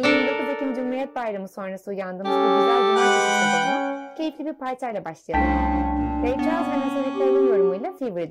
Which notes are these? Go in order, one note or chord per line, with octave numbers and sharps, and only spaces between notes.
D4 A4 A#4
C#4 G4 A4
G#3 B4 F#5 G5
C#4
C2 F3 A3 C#4 D4 G5 A5 B6
A#2
B3 C#4
G4